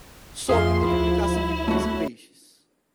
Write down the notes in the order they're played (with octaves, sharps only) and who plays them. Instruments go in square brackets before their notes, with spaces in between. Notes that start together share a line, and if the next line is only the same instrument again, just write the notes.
[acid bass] F2 [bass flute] F3 [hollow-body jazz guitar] G#4 E5 F5 [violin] C6
[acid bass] D2 [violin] E4
[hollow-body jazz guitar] A3 F#4 [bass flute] C#5